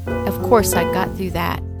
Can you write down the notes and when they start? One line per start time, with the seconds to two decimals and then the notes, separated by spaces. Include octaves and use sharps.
0.06 A#2 B4
0.40 F#3
0.72 A#2 B4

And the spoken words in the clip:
of course, I got through that,